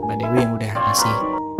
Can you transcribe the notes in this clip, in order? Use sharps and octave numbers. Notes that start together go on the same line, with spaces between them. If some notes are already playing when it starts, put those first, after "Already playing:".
E4
C4 F4 C#5 D5
F#3 G3 B4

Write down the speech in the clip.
Mbak Dewi yang udah ngasih